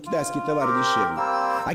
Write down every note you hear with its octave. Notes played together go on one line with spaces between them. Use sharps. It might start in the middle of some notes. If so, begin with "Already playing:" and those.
F4
C4 G4 A#4
G3 A#3 C4 E6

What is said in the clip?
китайские товары дешевле, а